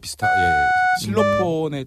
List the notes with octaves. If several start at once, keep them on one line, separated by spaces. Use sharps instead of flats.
F#5
D5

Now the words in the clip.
비슷한 예 실로폰의